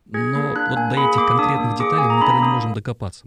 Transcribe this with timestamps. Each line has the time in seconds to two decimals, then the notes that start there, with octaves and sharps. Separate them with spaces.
0.14 G#4 G#6
0.35 A#3
0.56 D4 F#6
0.76 A#3 G#5
0.97 G#4 B5
1.18 A#3 D6
1.39 D4 D#6
1.60 A#3
1.80 G#4 D6
1.98 A#3 G#5
2.10 A#5
2.21 D4 B5
2.42 A#3 D#6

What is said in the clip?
Но вот до этих конкретных деталей мы никогда не можем докопаться.